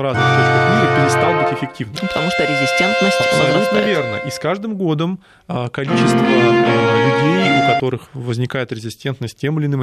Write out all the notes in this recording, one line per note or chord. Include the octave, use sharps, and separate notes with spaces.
G#2 C3 F3 D#4 A4 F#5 D6
C5 F5
C3 F3 A3 A#3
F4
C#4 A#4
C#3 F5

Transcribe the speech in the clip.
разных точках мира перестал быть эффективным. Потому что резистентность Абсолютно возрастает. верно. И с каждым годом э, количество э, людей, у которых возникает резистентность тем или иным